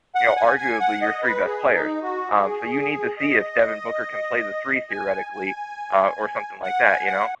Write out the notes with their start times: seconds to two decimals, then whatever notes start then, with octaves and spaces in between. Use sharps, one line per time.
0.15 F#5
0.37 G#5
0.58 G#5
0.80 F#5
1.02 D#5
1.23 B4
1.45 G#4
1.74 D#4
2.03 F#4
2.32 G#4
3.18 D#5
4.90 G#5
5.33 G#5
6.63 F#5
6.84 G#5
7.06 F#5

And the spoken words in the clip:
you know arguably your three best players. Um, so you need to see if Devin Booker can play the three theoretically uh, or something like that, you know.